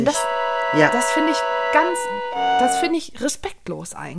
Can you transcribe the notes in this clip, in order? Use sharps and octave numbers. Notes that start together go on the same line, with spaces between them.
B4 C#5 E5 A#5 B5
F#2 F#5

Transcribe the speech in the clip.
Und das, Ja. das finde ich ganz, das finde ich respektlos eigentlich.